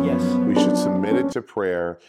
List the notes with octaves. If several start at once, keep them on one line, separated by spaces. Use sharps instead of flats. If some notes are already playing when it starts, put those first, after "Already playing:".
Already playing: F#2 F3 B3 C#4
D4
C#4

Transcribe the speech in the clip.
Yes. We should submit it to prayer.